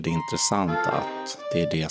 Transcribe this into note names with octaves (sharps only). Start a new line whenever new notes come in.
A#5 C6
F4 A4 F5
C4 D#4 G4
D5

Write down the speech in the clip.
det är intressant att det är det